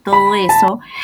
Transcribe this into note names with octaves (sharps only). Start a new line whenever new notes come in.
B5
A5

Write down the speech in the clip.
todo eso,